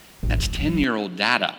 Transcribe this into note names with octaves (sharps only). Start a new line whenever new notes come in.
A1
C4
F#3